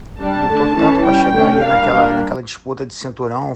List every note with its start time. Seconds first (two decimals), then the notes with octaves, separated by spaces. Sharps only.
0.19 G3 D4 A5
0.48 D3 A3 D4
0.76 E3 A3 C#4
1.03 G3 C#4 G5
1.32 D3 A3 C#4
1.60 G3 A#3 D4 F5
1.88 G3 A#3 D4